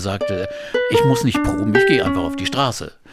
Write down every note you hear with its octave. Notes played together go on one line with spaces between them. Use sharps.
D5
B4
A#4
D4
G4
C#4